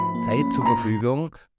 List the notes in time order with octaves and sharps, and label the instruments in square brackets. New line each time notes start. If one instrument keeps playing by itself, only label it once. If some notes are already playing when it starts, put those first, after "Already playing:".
Already playing: [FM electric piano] G#2 F3 A3 [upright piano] B5
[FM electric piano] A#3
C#4
[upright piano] B5
[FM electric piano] A#2 [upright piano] A#5